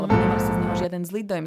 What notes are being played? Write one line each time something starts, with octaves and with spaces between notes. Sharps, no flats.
A#1 G#2 F3 A4
F3